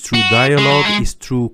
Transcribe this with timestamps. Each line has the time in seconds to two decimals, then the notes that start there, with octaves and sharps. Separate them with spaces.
0.14 F#4
0.58 G#3
0.71 F#3
0.85 G#3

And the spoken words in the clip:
through dialogue, is through